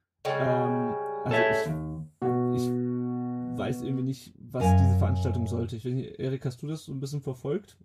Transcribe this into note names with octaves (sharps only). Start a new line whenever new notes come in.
C#3 G3 G#3
A4 C#5 E5
D#2
B2 F#4
F#2 A#4 F5 G#5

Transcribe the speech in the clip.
Ähm, also ich, ich weiß irgendwie nicht, was diese Veranstaltung sollte. Ich weiß nicht, Erik, hast du das so ein bisschen verfolgt?